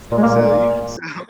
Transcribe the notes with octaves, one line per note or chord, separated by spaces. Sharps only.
A#2
G#3
A#3
A#2